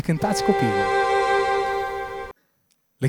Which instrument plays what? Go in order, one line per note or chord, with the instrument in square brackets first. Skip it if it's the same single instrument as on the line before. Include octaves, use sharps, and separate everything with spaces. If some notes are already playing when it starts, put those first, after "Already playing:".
[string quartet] G4 A#4 C5 G5